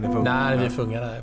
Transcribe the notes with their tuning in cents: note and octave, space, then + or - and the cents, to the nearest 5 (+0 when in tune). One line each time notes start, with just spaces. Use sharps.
B3 +0 F4 +0